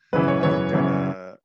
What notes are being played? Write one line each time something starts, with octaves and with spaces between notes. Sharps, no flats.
F#2 C#3 E3 B3 B4
C#5
F#2 C#3 E3 B3 C#5
F#2 C#3 E3 B3